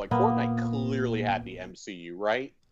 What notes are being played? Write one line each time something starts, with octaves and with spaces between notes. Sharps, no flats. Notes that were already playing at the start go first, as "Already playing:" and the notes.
A#2 A#3 B3